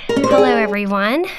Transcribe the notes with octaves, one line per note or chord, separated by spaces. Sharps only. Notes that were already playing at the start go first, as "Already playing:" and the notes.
A#4
C#4
C5
D5
G#4